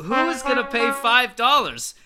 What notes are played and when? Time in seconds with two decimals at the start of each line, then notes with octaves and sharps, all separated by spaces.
0.11 C4
0.45 C#4
0.79 C#4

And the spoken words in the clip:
Who's gonna pay five dollars?